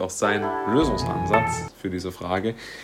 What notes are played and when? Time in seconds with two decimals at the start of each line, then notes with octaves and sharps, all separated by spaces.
0.24 G4 A4 F#5
0.42 D4 E4
0.82 A1 B2 D#5
1.00 F2 B2 E3 G#5
1.34 A4